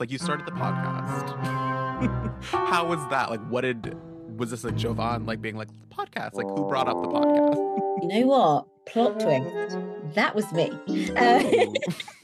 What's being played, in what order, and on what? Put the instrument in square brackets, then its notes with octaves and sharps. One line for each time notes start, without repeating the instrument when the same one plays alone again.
[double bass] F3
C3 F3
C#3 B3
C3 C4
C2 B2
[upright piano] F4 F#4 G5 A5 C#6 D6
[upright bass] E3
A1 D#3
[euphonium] G2
F2
D4
G4
[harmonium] G#3
A3
A#5
F3
G#4
F#3
[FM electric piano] G5 B5 E6
D4 A4 C5 A#5 G#6
F6
F#3 G#3 A3 C#4 D#4 F#4
D#2 B4 D5 G6
F#3 A3 C#4 F#4 A#4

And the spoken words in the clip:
Like you started the podcast. How was that? Like what did was this like Jovan like being like the podcast? Like who brought up the podcast? you know what? Plot twist that was me. Uh, oh.